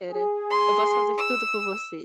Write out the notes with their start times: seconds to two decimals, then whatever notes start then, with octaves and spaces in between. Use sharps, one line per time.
0.11 G#4
0.50 C6
1.18 E6